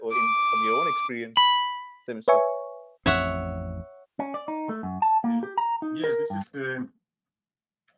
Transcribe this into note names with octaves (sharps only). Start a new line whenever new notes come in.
D6
B5
B4 C#5 E5 G#5 C#6
A1 F2 C4 C#5 E5 F#5
C#4
D5
D#4
A3
F#2
A5
A#3
G4
A#5
D#4
A#4
G2